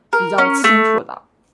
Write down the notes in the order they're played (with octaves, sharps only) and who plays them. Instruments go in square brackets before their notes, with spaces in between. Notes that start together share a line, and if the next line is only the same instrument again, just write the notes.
[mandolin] A#4
C#4
A3